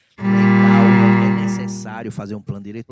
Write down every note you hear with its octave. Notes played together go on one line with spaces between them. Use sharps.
A#2 G3